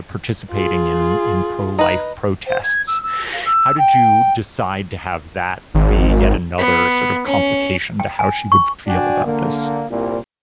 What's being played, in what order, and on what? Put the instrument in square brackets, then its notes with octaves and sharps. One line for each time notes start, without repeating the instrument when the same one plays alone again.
[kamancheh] F4 G#4
[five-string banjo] D#4 B4
[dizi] C5
G#6
E6
E6
F5
E6
G5
[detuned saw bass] G#1
[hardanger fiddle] B3
C#4
[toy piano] G5
G#5
C#6
[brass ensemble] D4 F#4 D5 G5 G#5
D3 A#3
C2 A#2